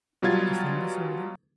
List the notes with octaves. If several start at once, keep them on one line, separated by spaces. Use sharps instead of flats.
B2 F#3 G3 F4 G#6 A6